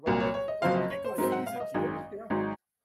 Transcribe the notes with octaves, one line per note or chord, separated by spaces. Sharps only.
C2 A#2 F#3 A#3
C#5
C#5
D#5
F#1 F#2 F3 C4 F5
D#5
C#5
C5
G#2 F#3 C4 A#4
F#5
F5
D#5
G#1 F#2 D#3 G#3
G#1 G#2 F#3